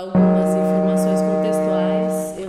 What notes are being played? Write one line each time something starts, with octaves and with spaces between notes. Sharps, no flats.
D#3 F#3